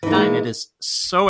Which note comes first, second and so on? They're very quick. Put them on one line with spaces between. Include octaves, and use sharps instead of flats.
E3 D#4 A#3 G#3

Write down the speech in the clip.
None. and it is so